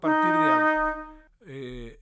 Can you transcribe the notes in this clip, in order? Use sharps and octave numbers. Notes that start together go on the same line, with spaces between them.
D#4